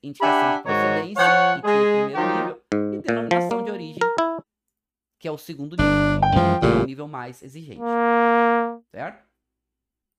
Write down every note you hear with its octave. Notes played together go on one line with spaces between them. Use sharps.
D4 G4 E5 F#5 G#5 B5
G#2 D#3 D#4 F#4 C#5
F3 C#5 F#5
G#3 G#4
D#3 F3 F#3 D#4 F4 G4
G#2
A#2
F3
A#3
A#4
E4
G1 D4
G5
F#2 E3 F3 G#3
A1 A#2 C#3 G3 A3
A#3